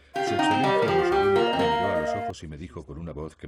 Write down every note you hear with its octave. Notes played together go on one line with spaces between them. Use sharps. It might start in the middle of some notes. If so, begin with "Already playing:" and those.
G4 F5
F4
D#4 G5
C4
G3 D#5
A#4
G3
F3 G4
F4
G3 G4
G4
A#3 F4
D#5
C4
A#3 F5
F5
D#5
D#5
F5